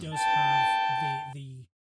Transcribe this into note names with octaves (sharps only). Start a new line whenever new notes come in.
G5 A5